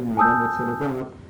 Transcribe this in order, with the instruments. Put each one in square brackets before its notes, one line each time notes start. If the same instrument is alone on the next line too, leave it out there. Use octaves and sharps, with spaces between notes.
[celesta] G#5 A5 D#6 E6 G6